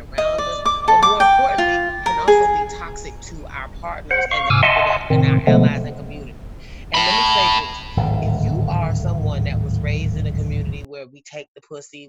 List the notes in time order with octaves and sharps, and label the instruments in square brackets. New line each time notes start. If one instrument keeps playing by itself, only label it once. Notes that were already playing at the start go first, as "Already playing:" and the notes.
[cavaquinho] D#5
D5
D6
A4
D6
G5
F4
A#4
G#4
[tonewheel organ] C5 F#5
F5 C#6
G#2 C3 G#5 D6 E6 F6
D#5 E5 F#5 G#5 A5 C6
A2 C3 D#3 C4
B2 D3 F3 G#3 A3 B3
[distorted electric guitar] A5 B5
[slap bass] D1 G#1 D3